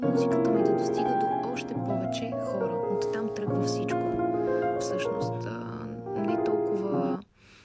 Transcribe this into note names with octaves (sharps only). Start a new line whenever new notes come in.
C3 F3 A#3 C#4 C#5
A#4
E4
F4
G#4
G4
G#4
G5
G#5
G5
G#5
A#2 F3 C4 G5
E5
F5
E5
C#5
C5
A#4
G#4
A#2 F3 G#3 C#4
F4
E4
F4
G#4
C5
F5
C#5
C#5
A#4
A#2 F3 A#3
G4
E4
F4
G#4
C#3 F3 C4